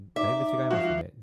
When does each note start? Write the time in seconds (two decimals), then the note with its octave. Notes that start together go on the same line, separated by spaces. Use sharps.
0.16 D#4 E5 D6
0.71 F3 F#4 F5